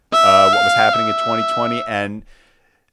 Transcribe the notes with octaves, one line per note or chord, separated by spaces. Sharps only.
E5
F5
E5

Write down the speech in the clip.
uh, what was happening in 2020 and